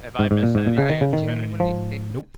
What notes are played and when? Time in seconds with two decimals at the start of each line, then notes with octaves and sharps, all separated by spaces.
0.19 G#2
0.31 G#2
0.43 A#2
0.55 G#2
0.67 A#2
0.78 C#3
0.90 D#3
1.01 C#3
1.13 D#3
1.60 F3